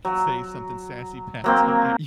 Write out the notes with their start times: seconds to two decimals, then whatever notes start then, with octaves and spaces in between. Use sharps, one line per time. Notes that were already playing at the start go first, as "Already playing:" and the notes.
0.05 F#3
1.44 F#3 A#3 C4